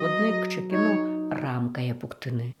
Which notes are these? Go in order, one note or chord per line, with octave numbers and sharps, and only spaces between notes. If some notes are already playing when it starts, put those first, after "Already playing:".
Already playing: F#3 D#5
F#3
D#4 C#5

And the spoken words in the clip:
Одны кчекено рамка я пуктыны.